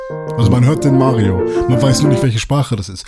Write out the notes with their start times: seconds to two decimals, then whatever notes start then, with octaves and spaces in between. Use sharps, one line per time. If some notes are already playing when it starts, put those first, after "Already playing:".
Already playing: C5
0.10 D#3
0.27 D#3
0.42 A2
0.59 A2
0.75 F3 D4
0.86 D#4
0.91 F3 F4
0.99 G4
1.07 A#2 A4
1.23 A#2 A#4
1.33 A#4
1.39 F3 A4
1.55 F3 F4
1.72 A2 D4
1.87 A2 C4
2.04 F3 G3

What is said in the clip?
Also man hört den Mario. Man weiß nur nicht, welche Sprache das ist.